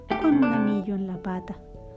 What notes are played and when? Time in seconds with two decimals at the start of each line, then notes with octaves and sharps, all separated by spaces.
0.11 A3 G4
0.22 G4
0.32 C3
0.42 D4
0.53 C3